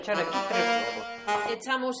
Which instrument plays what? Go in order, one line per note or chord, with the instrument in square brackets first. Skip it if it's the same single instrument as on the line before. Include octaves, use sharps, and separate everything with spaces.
[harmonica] E3
G3
A#3
G#3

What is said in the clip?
a echar aquí tres huevos. Echamos